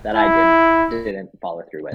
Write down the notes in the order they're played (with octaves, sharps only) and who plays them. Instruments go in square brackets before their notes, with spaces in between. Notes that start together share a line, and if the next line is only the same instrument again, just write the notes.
[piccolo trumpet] E4